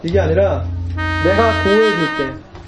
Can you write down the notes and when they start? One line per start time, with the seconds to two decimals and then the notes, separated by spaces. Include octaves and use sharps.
0.13 F2
0.98 D#4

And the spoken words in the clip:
이게 아니라 내가 보호해 줄게.